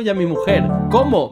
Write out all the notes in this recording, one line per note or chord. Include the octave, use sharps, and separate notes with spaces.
C5
B4
A4 C5
E2 D3 F#3 A3 D4 E5 G5
D5 F#5
G5 B5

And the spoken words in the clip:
y a mi mujer. ¿Cómo?